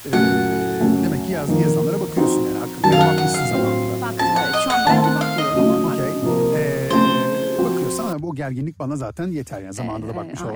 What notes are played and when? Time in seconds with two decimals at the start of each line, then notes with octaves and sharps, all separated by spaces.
0.13 F#2 C#3 F#3 A3 F#5
0.81 F#2 C#3 A3 C#4 F#4
1.48 F2 D#3 A#3 D#4
2.16 F3 C4 D#4 F#4
2.83 F#2 D#3 F#3 A5
2.92 F5
3.01 F#5
3.18 F#5
3.34 F5
3.51 A2 F#3 C4 F4
4.19 F3 C4 F4 A5
4.36 F#5
4.53 D#5
4.70 F#5
4.86 D#3 A3 C4 A5
5.04 F#5
5.21 F5
5.38 D#5
5.54 C#3 F#3 A3
6.22 C3 F3 A#3
6.90 C#3 F3 A3 C4 C5
7.58 F3 C4 F#4